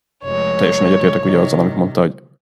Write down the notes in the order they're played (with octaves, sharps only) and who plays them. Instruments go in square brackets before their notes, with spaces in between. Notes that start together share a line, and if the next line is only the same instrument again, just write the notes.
[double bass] F1 G#3 [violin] C#5
[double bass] C3 D#3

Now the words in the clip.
teljesen egyetértek ugye azzal, amit mondta, hogy